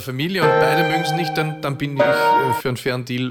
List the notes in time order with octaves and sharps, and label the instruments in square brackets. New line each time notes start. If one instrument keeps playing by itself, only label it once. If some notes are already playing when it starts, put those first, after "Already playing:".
[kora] D#3 A4 C5 [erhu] G5
[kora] D#4 F#4 C#5 [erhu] A#4 [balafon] D5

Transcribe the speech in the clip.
Familie und beide mögen es nicht, dann, dann bin ich äh, für einen fairen Deal